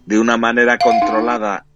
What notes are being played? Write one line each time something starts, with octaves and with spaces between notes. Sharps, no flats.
F5
F#5
D#4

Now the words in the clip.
de una manera controlada